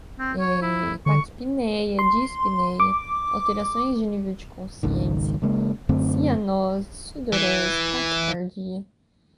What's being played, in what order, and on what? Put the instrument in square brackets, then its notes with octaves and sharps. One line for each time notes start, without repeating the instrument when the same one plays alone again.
[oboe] C4
C#5
E4
[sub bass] D3 [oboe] C#6
[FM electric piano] C6
D6
[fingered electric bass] G#1 C#2 D#3
C#3 G#3 A#3
F#2 D3 A3 C4
[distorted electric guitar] E3